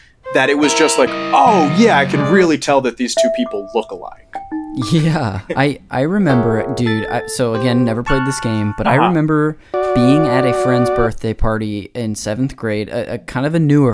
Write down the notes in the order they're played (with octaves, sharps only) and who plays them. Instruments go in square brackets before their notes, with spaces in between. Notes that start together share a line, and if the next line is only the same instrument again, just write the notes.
[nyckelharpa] C5
[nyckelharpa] E4 A#4 [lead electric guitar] G#5 A#5
[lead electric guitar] E4 A#4 [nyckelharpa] D#5
[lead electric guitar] C#3 F#3
[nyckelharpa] G#3 D5
[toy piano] E5
D6
G5
D#4
D6
[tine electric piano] F4 G#4 A#4 C#5 E5 F#5
A4 A6
G4 C5
A5 C#6 F6 F#6
[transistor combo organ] F#4 D5